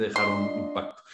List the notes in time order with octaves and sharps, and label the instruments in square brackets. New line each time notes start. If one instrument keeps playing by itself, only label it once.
[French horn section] D4 F4 D#5 [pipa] C6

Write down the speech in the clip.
dejar un impacto.